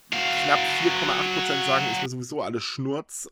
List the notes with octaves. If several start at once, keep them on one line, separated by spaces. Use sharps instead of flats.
F#3 F5